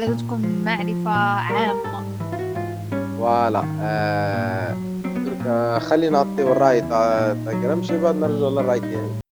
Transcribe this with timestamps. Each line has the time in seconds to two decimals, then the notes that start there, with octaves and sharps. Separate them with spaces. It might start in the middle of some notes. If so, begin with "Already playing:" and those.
0.07 A#2
0.43 F3
0.79 F3
1.14 A#2
1.49 G3 A#4
1.67 A#4
1.84 G#2 A4
2.20 E3
2.32 F4
2.39 F#4
2.55 G#2 F4
2.92 G3 C#4
3.27 G#2
3.62 D#3
3.98 G#2
4.33 A#2
4.69 F#3
5.04 F#3 C4
5.16 B3
5.27 C4
5.40 A#2
5.75 E3 D#4
6.11 G3
6.38 F4
6.46 C#3 E4
6.82 E2
7.11 E4
7.17 A#2 D#4
7.53 F#3
7.89 F#3 D4
8.24 A#2
8.59 G3 D4
8.83 D#4
8.94 A2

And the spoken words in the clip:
لازم تكون معرفة عامة؟ voilà آه درك خلينا نعطيو الراي تاع تاع جرامشي بعد نرجعوا للراي تاعي.